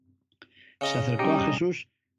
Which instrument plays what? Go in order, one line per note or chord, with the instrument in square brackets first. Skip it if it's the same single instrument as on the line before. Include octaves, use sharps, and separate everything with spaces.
[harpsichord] C#3 D#5 A#5
[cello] G3 C#4 [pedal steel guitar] D#4 [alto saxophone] G4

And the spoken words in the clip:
Se acercó a Jesús